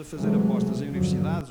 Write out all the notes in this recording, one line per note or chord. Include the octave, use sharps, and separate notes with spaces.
C3 E3 F#3 G#3 A3
E2 G2 D3 F3 F#3